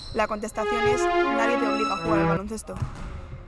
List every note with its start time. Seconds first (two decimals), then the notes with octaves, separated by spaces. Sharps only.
0.53 G#4
0.89 F4
1.21 C#4
1.52 E6
1.95 E3